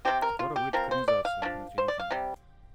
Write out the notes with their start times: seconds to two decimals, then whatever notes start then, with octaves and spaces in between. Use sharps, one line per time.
0.05 C3 F3 C4 G4
0.22 A#4
0.39 F4
0.56 G4
0.73 F3 C4 A#4
0.91 C5
1.08 D5
1.25 F5
1.42 F3 A#3 D4
1.78 C5
1.88 D5
1.99 F5
2.11 C3 G3